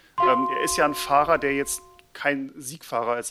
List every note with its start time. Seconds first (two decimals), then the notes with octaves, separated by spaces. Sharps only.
0.18 F#4 F5 C6